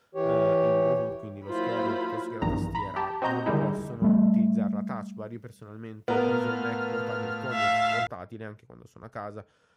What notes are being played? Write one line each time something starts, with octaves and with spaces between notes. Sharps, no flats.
E3 G4 C#5
F#3 A#3 E4 F4 C5 B5
A#1 E2 G2 D#3 A#5
A#5 B5
G4 A5
C4 F#4 D#5 A#5 G6
D3 D#3 G3 G#3 D#4 E4
G3 A3
A2 B3 F4 A#4 F6
E5 F5